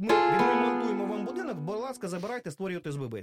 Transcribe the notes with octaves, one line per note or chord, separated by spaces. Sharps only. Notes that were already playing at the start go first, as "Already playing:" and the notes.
F4 G#4 A4 F5
B3